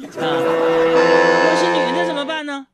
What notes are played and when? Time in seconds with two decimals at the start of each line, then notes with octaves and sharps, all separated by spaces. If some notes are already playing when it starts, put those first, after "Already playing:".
0.16 E3
0.95 F2